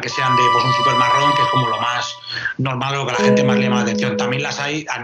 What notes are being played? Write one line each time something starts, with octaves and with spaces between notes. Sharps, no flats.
D5 B5
G#3 B4